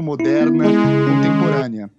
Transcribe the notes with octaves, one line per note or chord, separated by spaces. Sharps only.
E4
B3
G#3 E4
C#3
C#4
D#3